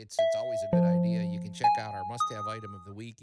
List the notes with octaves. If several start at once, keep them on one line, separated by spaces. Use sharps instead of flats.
E5
F3
G#5
D#6